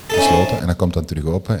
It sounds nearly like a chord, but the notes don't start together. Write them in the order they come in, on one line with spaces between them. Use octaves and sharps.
A4 D#4 C#4 E4 C4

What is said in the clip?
gesloten en dan komt dat terug open.